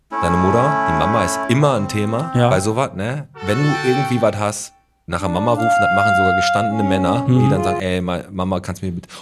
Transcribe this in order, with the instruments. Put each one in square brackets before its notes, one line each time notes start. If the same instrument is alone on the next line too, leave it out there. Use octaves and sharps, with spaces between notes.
[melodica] A3 C#4 E4
C4
[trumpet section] F#4 A4
[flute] G5
[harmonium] D4
F5
C#4
G#4
F4